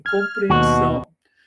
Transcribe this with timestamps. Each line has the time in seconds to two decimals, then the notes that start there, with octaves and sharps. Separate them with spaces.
0.06 F6 G#6
0.50 D#2 B2 F#4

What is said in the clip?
compreensão.